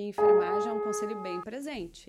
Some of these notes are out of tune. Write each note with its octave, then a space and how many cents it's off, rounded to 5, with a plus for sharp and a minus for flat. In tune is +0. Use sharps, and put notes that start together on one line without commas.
G#4 +15